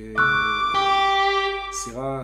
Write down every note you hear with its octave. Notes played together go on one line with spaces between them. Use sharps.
C#6 D6 E6 F#6
G4